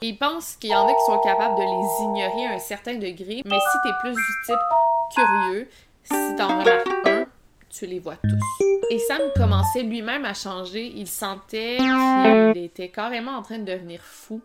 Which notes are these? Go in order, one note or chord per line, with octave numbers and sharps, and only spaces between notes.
A#4 E5 G5 A5 A#5
D5 G5 D#6 E7 G7
F#5 D6 F#6
E6 G6 C7 D7
F5 D#6 E6
E5 A#5
A5 A#5 C6 F#6 G#6 D#7
D4 G4
D#4 F5
F#4 A#4 C#5 F5
F#4 G4
E4 G4 C#5 E5
G#2
C6
G4
A#4
C#5
F#2
A5
C4
A3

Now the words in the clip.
Ils pensent qu'il y en a qui sont capables de les ignorer à un certain degré, mais si tu es plus du type curieux, si t'en remarques un, tu les vois tous. Et Sam commençait lui-même à changer. Il sentait qu'il était carrément en train de devenir fou